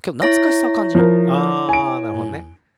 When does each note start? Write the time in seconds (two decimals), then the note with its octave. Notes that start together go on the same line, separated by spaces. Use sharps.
0.22 E4 C#5 A#6
0.95 F3 A#4
1.69 G#5 D7